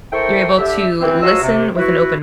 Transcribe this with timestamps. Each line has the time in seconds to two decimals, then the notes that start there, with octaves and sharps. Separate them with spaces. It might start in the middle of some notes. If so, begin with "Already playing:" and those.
0.13 E4 A4 A#4 C5 G5 C#6
0.58 D3 G4 E5
1.00 E3 C4
1.23 F3 F#3 F#4 D#5 F5 E6
1.42 C3
1.77 E4 F#4 B4